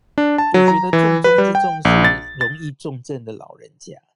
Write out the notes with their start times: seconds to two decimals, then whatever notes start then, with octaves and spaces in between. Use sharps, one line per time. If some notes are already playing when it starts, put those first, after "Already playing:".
0.18 D4
0.38 A5
0.54 F#3
0.68 A#5
0.93 E3
1.24 B4
1.38 G3
1.55 G5
1.85 A#1
2.04 A6
2.41 A6